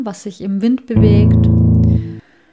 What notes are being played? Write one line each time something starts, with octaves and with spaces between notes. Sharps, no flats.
E2 A2